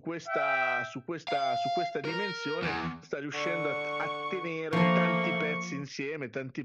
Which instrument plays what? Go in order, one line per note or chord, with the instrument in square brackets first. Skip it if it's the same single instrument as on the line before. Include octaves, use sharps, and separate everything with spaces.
[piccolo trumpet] E5 [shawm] G5
[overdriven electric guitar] F5
A#4
E2
[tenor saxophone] D3 [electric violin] C#6
[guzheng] F3 [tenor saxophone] A3 [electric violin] A#3 [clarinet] C#6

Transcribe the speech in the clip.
questa, su questa, su questa dimensione sta riuscendo a, a, tenere tanti pezzi insieme, tanti